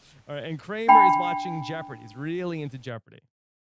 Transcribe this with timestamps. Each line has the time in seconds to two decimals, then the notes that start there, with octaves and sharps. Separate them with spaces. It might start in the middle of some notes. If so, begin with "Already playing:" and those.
0.88 D4 G5 B5